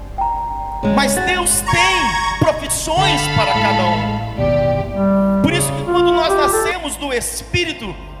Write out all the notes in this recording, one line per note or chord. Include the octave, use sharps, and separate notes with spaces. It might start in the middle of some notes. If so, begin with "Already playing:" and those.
G5 A#5
C#3 G#3
F#4 A6
A#5 C#6 G#6
D3 A4 F5 B5
A2 G#3
G1 D#2 B2 G4 D5
G3
C#3
F4
G4
A4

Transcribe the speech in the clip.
Mas Deus tem profissões para cada um. Por isso que quando nós nascemos do Espírito,